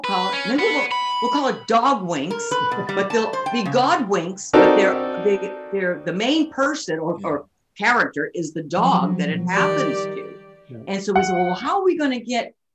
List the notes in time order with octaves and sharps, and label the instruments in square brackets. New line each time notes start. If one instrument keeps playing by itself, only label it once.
[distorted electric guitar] B4
C#4
B3
B5
[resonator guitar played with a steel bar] A#4
B4
B2
G3
A5
C5
G5
C#3
[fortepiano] C4 D4 D#4 F#4 A4 A#4
[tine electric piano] F3 [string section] F#3
[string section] D#3 G3 [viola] G4 D5
[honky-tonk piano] F#5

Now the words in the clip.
call it, maybe we'll, we'll call it dog winks, but they'll be God winks, but they're, they, they're the main person or, yeah. or character is the dog that it mm-hmm. happens to. Yeah. And so we said, well, how are we going to get,